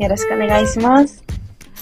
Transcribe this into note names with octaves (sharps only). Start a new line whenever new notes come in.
A4
C5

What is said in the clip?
よろしくお願いします。